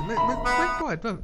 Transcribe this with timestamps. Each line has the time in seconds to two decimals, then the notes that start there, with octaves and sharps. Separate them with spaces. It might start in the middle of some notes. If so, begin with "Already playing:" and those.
Already playing: A#5
0.17 B5
0.45 B3